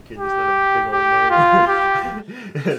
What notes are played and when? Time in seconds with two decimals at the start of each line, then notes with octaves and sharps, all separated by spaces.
0.18 G4
0.93 G4
1.30 F4
1.67 G4